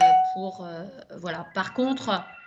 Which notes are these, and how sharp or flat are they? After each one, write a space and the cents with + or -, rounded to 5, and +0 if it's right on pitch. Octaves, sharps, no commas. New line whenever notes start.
F#5 +15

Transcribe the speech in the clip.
pour voilà. Par contre,